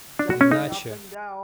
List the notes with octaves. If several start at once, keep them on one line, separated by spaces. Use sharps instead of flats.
D4
F#4
C#4
D#4